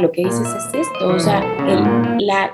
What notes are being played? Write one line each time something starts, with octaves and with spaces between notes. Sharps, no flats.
A#2
E5
C5
D#5
E3
C2
A4
C#3
G#2
A#2
A#3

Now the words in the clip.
lo que dices es esto, o sea, el, la,